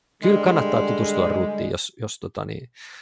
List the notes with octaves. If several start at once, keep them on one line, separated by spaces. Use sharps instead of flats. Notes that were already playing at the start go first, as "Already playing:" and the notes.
D3 G3 G#3